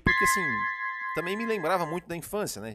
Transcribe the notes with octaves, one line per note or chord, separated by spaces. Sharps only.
C6 G#6 A6 B6 C7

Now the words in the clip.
porque assim também me lembrava muito da infância, né?